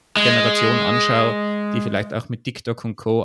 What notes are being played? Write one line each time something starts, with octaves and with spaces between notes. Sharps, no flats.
G#3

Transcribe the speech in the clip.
Generation anschaue, die vielleicht auch mit TikTok und Co.